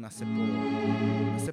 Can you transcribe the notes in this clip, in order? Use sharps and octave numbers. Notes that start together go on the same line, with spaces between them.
A2 F#3 A3 C#4 G#4